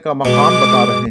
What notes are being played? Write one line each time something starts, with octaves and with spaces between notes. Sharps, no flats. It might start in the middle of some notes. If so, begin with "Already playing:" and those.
B2 G#3 D6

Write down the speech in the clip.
کا مقام بتا رہے